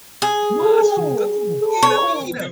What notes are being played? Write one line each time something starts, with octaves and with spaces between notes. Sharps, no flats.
G#4
C#5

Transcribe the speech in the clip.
No, Ah, su Lukaku, mira, no. mira.